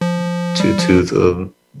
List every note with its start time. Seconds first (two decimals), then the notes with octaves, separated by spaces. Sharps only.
0.01 F3
0.60 G3
0.79 F3